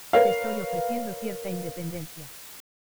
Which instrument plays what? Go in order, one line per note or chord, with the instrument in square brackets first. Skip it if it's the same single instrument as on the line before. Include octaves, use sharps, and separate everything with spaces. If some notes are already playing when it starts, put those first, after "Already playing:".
[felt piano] A#4 B4 C#5 F5